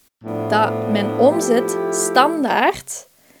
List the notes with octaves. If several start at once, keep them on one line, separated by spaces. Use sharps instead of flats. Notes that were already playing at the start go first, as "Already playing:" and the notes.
A2 F3 B3 D4
F3 A3 E4 G4